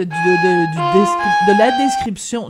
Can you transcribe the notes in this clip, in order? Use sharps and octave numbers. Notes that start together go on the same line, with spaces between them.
G#5
F4
G#5
G5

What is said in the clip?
du, de, de- du descrip- de la description